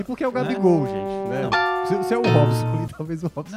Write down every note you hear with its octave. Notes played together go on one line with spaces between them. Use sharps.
G3
F#4 F5 A5 D6
A#2 D#4 A4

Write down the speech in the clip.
E porque é o né? Gabigol, gente, né? Não. Se, se é o Robson ali, talvez o Robson.